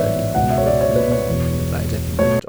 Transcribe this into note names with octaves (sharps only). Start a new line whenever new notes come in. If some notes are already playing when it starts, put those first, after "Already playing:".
Already playing: A1 G#2 E3 B3 B4 C#5 D5 E5
C#2 B2 G#3 F#5
E5
C#5
D5
C#5
B4
C#5
E1 E2 B2
B2 A3 C#5